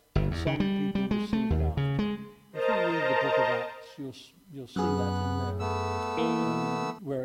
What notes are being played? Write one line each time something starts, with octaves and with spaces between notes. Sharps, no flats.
G1
E2
C#3
G3
G3
G#3
A3
D#2
C#3
G#3
A#4 C5 D#5 A5 A#5
F#2 B3 G#4 F#6
A3 B3 E6
E3 A#3